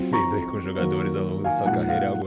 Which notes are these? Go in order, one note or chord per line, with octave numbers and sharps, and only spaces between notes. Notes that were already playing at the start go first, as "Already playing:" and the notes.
Already playing: F#3 C4 F4
A#5 C#6
D#3 F#3 A#3
F5 G#5
A#2 F3 G#3 D#4 F#5
F5